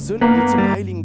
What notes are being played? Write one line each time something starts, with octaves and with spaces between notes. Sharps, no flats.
A#3 B3
G3